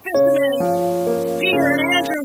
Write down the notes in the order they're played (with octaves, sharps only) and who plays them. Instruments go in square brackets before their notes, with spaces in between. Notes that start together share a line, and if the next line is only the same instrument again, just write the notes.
[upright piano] C#3 [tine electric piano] C#5
[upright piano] F3
A#3
C#3